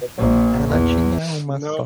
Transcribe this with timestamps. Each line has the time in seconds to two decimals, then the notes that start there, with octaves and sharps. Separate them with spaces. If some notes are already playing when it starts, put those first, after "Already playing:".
0.18 A#1 A#2
0.69 E2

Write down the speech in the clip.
Exatamente. Ela tinha uma só.